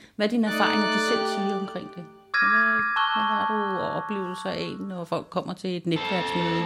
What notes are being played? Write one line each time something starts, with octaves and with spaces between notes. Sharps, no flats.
A3 D#4 D5 F#6
G4
D6 E6 F6 G#6 A#6 D#7
A5 C#6 E6 F#6 G7
A4 C5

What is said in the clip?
hvad er din erfaring, at de selv siger omkring det? Så hvad, hvad har du oplevelser af, når folk kommer til et netværksmøde, mm.